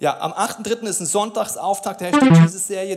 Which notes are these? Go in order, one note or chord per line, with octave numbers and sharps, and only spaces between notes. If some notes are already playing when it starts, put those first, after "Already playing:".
D4
C4
E3